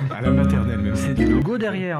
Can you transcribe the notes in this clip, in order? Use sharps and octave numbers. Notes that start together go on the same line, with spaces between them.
E2 G3 C4 C#5 D#6 F6
C2 A3 C4 D#4 F4 B6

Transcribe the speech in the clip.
À la maternelle, même. C'est du logo derrière.